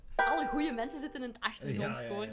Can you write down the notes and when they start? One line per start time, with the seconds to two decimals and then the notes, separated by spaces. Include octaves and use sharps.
0.19 G4 A#4 B4 G5